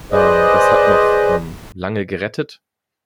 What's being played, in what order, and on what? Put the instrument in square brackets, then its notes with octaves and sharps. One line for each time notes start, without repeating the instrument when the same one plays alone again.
[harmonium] G#4 B4 C5 D5 D#5